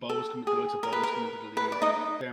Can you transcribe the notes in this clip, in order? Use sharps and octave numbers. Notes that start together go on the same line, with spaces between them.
A4
G#4
A#4
B4
A#4
B4
D5
D#4 D#5